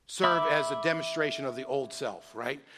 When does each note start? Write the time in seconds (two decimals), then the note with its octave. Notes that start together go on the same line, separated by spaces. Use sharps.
0.24 E5 B5 D6 E6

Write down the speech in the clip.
serve as a demonstration of the old self, right?